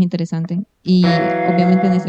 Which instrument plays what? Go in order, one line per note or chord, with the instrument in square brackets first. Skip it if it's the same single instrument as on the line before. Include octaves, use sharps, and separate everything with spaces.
[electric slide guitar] E3 F#3 [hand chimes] E4 B4 [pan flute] F5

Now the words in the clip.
interesante. Y obviamente en este